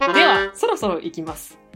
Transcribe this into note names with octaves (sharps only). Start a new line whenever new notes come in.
C#4
F3
G3